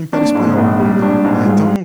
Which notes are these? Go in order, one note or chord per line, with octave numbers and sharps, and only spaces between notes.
C4 D4
A#3
G#2 G#3
A#3
A#1
G3
D4
G#2
G3
G#3 F4